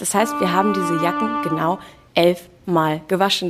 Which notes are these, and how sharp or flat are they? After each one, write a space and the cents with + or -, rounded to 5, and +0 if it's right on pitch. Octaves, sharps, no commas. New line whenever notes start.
D4 +0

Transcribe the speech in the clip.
Das heißt, wir haben diese Jacken genau elf Mal gewaschen.